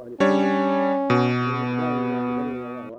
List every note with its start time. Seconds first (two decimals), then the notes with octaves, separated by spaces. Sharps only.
0.20 G3 C#4 D4 C#5
1.10 B2
1.51 B3